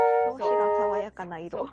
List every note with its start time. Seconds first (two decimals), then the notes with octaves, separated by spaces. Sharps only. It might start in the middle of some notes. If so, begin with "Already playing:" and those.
Already playing: A#4 D5 F#5 A#5
0.42 G#4 D#5 A#5